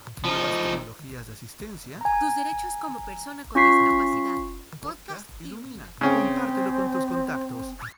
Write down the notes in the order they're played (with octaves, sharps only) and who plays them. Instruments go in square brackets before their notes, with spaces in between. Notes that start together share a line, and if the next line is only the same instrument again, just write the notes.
[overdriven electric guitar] F3 D#4
[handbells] G#5 A#5
C#4 F4 C#6 B6 C7
[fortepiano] C#3 C#4 G5 [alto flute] C4